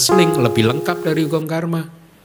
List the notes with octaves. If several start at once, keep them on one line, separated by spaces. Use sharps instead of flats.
F4 G#4